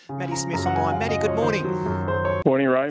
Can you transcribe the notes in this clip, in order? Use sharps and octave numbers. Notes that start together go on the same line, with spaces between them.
C#3
F3 A#5
F#2 A#5
F#5
G#3 G#5
F5
C#3
D#5
F3
C#5
D#3 C5
F#3
F#2
F#2 C5
C#5